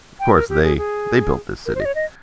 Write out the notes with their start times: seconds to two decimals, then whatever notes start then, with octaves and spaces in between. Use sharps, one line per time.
0.20 G5
0.34 A#4
0.49 G4
0.63 G#4
0.78 G#4
1.66 A#4
1.75 C5
1.80 D#5
1.85 C#5
1.95 D#5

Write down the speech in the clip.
of course they they built this city.